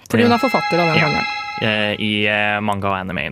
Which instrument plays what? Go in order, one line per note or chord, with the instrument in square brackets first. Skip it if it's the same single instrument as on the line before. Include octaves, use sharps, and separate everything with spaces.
[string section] G#5 E6 C7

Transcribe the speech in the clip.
Fordi hun er forfatter av den Ja. sjangeren. Eh, i eh, manga og anime.